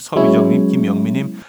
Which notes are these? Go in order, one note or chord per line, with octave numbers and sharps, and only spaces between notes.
F#3 G#3 B3 C#4 E4 C#5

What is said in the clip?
서미정님, 김영미님,